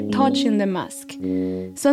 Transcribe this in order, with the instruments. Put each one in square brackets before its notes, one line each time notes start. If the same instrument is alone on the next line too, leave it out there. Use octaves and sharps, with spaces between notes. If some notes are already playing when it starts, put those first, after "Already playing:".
Already playing: [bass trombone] G#2 [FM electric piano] C#4
[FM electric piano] G#3
B3
C#4
[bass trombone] F#2